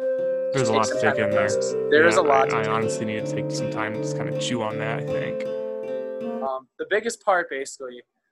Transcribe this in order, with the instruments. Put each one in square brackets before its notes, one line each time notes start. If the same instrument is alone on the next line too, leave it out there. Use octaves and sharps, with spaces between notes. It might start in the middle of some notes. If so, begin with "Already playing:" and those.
Already playing: [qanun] C4 [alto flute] C5
[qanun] F#3
C4 G4
[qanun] C3 [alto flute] D#5
[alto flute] D5
[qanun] G3 C4 F#4 [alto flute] C5
[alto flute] A#4
[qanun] C3 [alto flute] A4
[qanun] G3 C4 F#4
D3
F#3 A3 C4
[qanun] D3 [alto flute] D#4
[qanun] F#3 A3 C4
D3
A3 C4
D3
A3 C4
A3
C4 G4
[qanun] A3 [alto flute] A#3